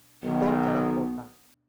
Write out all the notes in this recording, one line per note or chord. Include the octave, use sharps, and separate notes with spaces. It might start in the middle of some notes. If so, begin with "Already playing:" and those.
B1 D#3 B3